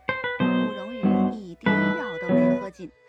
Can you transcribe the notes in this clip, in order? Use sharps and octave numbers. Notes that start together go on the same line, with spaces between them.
C5
B4
B2 F#3 B3 D#4 C5
G2 F#3 B3 D#4 F#4
G2 E3 A3 D#4 A4 B4
E2 B2 F#3